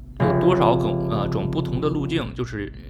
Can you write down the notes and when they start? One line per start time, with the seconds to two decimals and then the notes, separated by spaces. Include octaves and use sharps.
0.20 F1 C#3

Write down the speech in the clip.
有多少种呃种不同的路径，就是